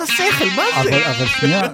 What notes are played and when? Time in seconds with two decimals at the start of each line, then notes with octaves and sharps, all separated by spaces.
0.09 A#3
0.20 C4
0.30 C#4
0.41 C#4
0.51 C4
0.93 A#3
1.26 C#4
1.34 C4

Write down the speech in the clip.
השכל, מה זה? אבל, אבל שנייה,